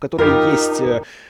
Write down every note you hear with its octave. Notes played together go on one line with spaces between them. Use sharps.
D#4 F4 G4 A#4